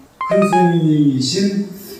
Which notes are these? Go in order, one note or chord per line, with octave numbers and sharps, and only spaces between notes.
C6
D#5
D#6
G#5